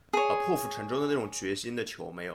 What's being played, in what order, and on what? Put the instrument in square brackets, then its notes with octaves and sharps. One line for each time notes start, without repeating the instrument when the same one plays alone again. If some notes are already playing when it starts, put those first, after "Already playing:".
[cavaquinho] G#4 C#5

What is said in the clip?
呃破釜沉舟的那种决心的球没有。